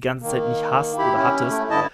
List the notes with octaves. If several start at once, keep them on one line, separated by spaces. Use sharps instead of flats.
D#3 A#3
E4 G4 B5
C#4 E4
A3
G2 D3 E4 D#5 A5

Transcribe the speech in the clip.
ganze Zeit nicht hast oder hattest.